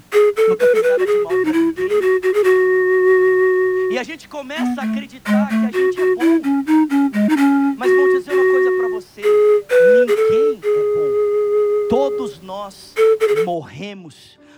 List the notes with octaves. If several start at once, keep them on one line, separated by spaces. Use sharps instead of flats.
G#4
A4
B4
A4
B4
F#4
G#4
F#4
D#4
E4
F#4
G#4
F#4
F#4
G#4
F#4
B3
A3
G#3
A3
F#4
F#4
E4
C#4
D#4
C#4
G#3
D#4
C#4
F#4
F#4
G#4
B4
G#4
A4
G#4
A4
A4
G#4
A4